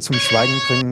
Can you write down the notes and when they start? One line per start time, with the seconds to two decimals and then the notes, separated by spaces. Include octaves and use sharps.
0.14 C#5
0.30 C#5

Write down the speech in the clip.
zum Schweigen bringen